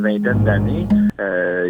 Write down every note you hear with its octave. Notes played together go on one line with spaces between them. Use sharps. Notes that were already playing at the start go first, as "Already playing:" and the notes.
Already playing: G#3
A#1 G#2 D#3
G#3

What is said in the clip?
vingtaine d'années. Euh,